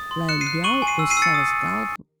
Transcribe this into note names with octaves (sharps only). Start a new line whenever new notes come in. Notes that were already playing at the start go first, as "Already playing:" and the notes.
Already playing: D#6 A6
C6
F#6 C#7 E7
C7 D#7
F#6
C#6 D#7 F#7
G#5
C7 D#7
E6
C7 D#7
E6
A6 C#7
D#6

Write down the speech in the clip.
lai ļauj uz savas galv